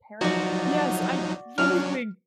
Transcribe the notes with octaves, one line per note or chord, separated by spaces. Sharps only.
F3 F#3 D#4 F#4 D5
F#3 C#4 D4 F6